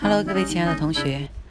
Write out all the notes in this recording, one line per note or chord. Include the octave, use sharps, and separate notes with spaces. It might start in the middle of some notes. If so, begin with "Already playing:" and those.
D#3 C4 D4
G3 E4
C#4 D#4
D#3
C#4 D#4
G#2
C#3 D4 E4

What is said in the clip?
Hello，各位亲爱的同学，